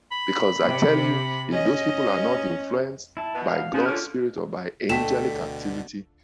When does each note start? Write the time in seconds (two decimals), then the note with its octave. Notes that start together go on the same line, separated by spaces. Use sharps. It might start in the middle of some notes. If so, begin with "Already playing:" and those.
0.11 B5
0.63 C3
1.52 C#4 D#5
3.17 E4 A5
3.35 B2 B3
3.48 F5
3.74 F3 C#4 G#4 B4
3.86 D3 C#4 F4 F6
4.89 D2 B2 D3 A3 G5 B6 E7